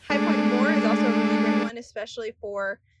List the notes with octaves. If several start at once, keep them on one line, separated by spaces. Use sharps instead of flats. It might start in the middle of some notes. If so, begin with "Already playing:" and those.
G#3 A3 D4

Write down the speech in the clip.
High Point More is also a really great one, especially for